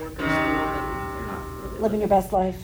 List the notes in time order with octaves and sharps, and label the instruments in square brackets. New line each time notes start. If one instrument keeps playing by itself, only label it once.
[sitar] F#2 C3 D#3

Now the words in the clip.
work or school, then you're not really living your best life.